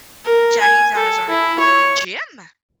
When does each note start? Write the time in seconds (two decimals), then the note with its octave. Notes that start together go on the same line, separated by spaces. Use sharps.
0.25 A#4
0.61 G#5
0.96 A4
1.29 E4
1.60 C#5